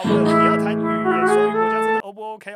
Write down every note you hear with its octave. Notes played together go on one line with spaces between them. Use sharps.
A2 E3 G#3
D#4
E4
E4
F#4
E4
F#4
G#4
A4